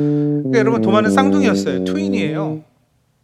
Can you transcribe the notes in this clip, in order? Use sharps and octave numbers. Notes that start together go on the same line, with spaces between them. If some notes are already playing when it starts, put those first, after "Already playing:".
Already playing: D3
C3
A2
G2
F#2
G2
D#3